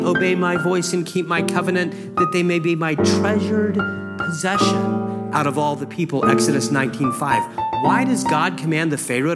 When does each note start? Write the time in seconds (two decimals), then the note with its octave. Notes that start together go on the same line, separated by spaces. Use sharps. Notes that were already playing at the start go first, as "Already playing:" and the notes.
Already playing: C3 F3 A3
0.15 G6
0.56 F6
1.37 A#2 G3
2.17 D#6
2.98 G2 F3 A3
3.79 F6
4.20 F6
4.55 D#6
4.60 A2 G3 D6
6.22 A#2 A3 D#6
7.04 D6
7.31 A#5
7.58 A5
7.73 A5
7.84 C3 G3 A#5
8.26 A#5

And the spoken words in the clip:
obey my voice and keep my covenant, that they may be my treasured possession out of all the people. Exodus 19:5. Why does God command the Pharaoh